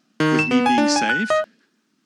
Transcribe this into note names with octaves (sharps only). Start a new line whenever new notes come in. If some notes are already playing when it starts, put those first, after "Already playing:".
D#3
E7
B3
G#5
D4
G#5
F#6
D#5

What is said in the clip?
with me being saved.